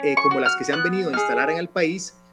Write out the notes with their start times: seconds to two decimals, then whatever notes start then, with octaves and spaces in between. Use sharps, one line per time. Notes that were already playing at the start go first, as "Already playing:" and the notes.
Already playing: C#4
0.17 C#6
0.31 F#4
0.46 F6
0.72 B3 F#6
1.13 D#4 G#4 F6